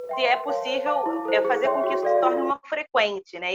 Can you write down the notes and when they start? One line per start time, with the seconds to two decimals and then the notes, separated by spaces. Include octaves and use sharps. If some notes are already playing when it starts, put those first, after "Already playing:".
Already playing: B4
0.09 E5 G5 C6
0.29 A#4
0.48 C#5 F5 A5
0.67 C5
0.86 F5 A5 D6
1.06 E4
1.25 A4 C5
1.45 G#4
1.64 C#5 E5 G5 C6
1.84 F#4
2.03 A4 D5 F5
2.22 F4